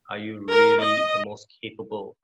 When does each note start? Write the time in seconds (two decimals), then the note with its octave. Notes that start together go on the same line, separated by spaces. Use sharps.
0.50 A#4
0.84 D#5